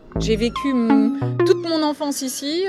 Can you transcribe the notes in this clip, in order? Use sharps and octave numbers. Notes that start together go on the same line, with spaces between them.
A1
C6
C#4
B2
F4